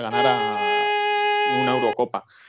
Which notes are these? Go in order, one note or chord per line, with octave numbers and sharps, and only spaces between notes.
G#4
G#4